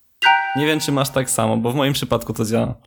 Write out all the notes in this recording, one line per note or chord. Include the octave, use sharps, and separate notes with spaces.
G5 A#5 F#6 G6 B6 F7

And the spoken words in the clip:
Nie wiem, czy masz tak samo, bo w moim przypadku to działa.